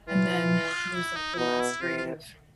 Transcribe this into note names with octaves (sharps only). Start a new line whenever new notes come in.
E3 F4
E4
D#4
E4
B2 D#4
E4
C3 F4
F4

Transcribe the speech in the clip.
And then there's like the last grade of